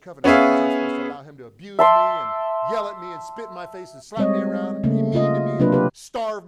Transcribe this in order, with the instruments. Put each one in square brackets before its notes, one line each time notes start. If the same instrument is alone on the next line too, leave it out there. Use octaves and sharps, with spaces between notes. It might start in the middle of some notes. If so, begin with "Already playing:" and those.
[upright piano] B3 C#4 G#4 E5 F5
[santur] E5 A5 C6 D6
[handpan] G3 G#3 C4 C#5 D#5
C#3 A3 A#3
C#3 F4 D#5
C3 F#3 A#3 D4 F4 B4
G4 B4